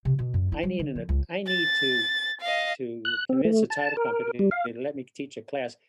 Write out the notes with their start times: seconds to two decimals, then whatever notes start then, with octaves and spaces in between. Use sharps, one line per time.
0.05 C3
0.19 B2
0.34 F#2
0.52 E4
0.63 G3
0.79 D3
0.95 F3
1.09 C#2
1.47 A6
2.41 D#5 F5
3.05 F#6
3.29 C4
3.45 A3
3.70 A5
3.97 A#4
4.39 G3
4.51 F5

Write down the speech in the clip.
i need an i need to to convince a title company to let me teach a class.